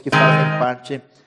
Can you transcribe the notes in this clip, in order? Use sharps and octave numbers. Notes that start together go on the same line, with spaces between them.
D#3 G#3 C4 D#4